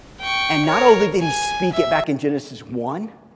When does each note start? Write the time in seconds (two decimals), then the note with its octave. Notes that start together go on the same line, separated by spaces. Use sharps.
0.20 G5 C#6
0.66 A#4 C#5
1.22 G#5
1.73 E5